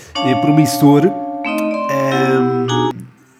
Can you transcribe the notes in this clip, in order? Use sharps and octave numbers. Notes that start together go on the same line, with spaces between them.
C#4 D4 C#5 F5 A5
A3 C4 D#4 D#5
D5 C6
B3 E4 G4 F#5
D4 D#4 F#4 G#4 G#5 A#5